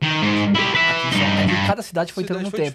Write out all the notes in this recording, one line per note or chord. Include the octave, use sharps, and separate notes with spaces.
D#3
G#2
E4 G4
B4 E5
G2 D#4
G2